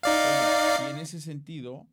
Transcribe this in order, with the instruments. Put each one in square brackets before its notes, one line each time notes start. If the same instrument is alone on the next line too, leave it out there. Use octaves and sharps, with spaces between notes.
[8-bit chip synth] D#4 D5 F5